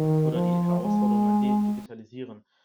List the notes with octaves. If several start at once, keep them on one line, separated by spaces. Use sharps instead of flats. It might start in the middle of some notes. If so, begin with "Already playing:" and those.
Already playing: D#3
F3
G#3